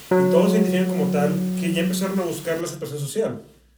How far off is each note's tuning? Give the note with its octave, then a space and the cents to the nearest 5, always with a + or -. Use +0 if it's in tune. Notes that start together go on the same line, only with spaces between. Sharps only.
F#3 -15